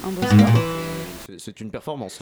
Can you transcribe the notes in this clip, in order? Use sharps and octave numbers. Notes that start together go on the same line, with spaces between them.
B3
G#2
A#3
A#2
E3